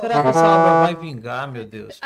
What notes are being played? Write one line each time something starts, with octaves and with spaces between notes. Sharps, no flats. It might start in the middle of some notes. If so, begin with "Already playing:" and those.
D3
C3
E3